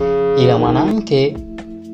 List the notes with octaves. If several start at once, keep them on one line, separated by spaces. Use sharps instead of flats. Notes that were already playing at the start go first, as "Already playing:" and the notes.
Already playing: C#3
D#3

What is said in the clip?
Ila mwanamke